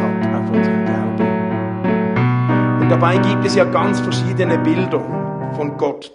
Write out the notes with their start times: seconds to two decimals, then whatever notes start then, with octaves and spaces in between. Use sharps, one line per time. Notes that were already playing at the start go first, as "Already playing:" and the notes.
Already playing: A2 F#3 A3
0.21 A2
0.54 F#3 A3
0.86 A2
1.19 F#3 A3
1.51 A2
1.84 F#3 A3
2.16 B2
2.49 G3 B3 D#4
2.82 B2
3.15 G3 B3 D#4
3.46 B2
3.79 G3 B3 D#4
4.12 B2
4.44 G3 B3 D#4
4.77 C3
5.09 D#3 G3
5.41 C3